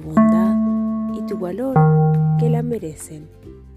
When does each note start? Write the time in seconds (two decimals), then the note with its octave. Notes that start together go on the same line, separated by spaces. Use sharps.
0.17 A3
1.76 D#3